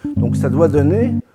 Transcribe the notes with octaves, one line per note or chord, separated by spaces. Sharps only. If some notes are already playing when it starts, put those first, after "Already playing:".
D4
G2 D3 G#3 C4
G2 D3
A#3 D4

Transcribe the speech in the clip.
Donc ça doit donner